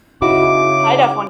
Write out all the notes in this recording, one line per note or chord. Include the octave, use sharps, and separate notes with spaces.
C#3 D#4 E4 F#4 D6